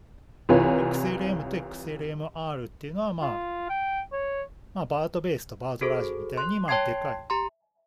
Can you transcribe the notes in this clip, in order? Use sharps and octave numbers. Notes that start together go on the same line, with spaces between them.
C2 E3 F4 B4 C#5 G#5
F4
G5
C#5
F#4 G#4 A4 C5
C6 F#6
C#5 G5 A5 C6 G#6 C7
G4 A#5 C6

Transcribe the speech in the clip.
XLM と XLMR っていうのはまあ、まあバートベースとバートラージみたいにまあでかい